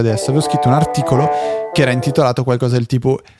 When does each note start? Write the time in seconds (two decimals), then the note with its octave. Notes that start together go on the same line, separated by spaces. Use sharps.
0.09 G3
0.21 C2
0.42 D3
0.85 B3
1.01 E3
1.15 D3
1.41 A3
1.73 F3
2.00 E2